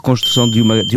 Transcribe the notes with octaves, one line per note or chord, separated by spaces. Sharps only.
G7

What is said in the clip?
construção de uma, de